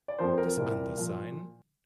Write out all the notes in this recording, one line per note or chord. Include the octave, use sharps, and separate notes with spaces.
D5
F2 F3 A#3 C5
A#4
C2 A#2 G3 A#3
A#2 F3